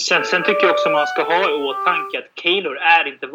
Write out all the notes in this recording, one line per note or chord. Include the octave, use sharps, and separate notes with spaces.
A4
D5
F#5
A4
G4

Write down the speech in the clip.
Sen, sen tycker jag också man ska ha i åtanke att Taylor är inte...